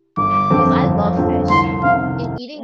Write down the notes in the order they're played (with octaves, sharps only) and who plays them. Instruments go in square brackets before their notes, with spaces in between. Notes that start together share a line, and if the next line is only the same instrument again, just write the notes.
[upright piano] G1 [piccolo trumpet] D6
[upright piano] F2 D3 F3 C4
G1
F2 D3 F3 C4
[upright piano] C2 [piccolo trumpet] C6
[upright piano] C3 D#3 [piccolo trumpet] F5